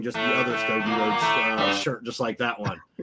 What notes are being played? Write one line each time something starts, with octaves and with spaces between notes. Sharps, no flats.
A2 A3
A2 A3
A3
A#2 A#3
A#2 A#3
A#2 A#3
A2 A3
G2 G3